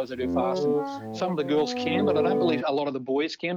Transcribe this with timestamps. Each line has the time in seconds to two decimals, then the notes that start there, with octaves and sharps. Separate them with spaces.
0.13 F2
0.33 F#3
0.53 D3
0.74 C#4
0.93 A2
1.14 F3
1.34 F3
1.55 B3
1.75 G2
1.95 D3
2.15 B3
2.36 B2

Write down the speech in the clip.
as they do fast. And some of the girls can, but I don't believe a lot of the boys can